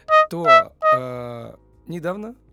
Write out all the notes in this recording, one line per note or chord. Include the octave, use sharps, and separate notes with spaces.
D#5
E5
D#5